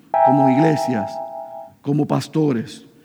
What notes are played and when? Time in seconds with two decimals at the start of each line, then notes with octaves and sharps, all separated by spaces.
0.14 E5 G5 G#5 A#5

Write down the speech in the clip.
como iglesias, como pastores